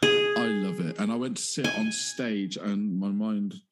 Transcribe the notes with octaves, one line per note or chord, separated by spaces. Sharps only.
G#4
G#5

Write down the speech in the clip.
I love it. And I went to see it on stage, and my mind